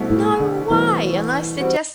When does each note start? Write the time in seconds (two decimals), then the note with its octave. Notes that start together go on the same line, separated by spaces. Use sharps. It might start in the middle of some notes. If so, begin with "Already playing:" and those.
Already playing: C2 B2 A3
0.10 A2
0.40 D3
0.69 C2 B2 E3 A3
1.60 G3 C4 F#4